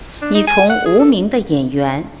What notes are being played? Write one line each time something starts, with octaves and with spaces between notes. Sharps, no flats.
D4
D#4
G#5
F#5
G#4
A4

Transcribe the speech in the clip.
你从无名的演员